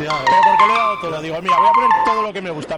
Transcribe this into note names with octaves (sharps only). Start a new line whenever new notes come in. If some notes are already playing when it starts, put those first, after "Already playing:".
C6
A#5
A5
C6
D6
C6
A#5
C6
A5
C6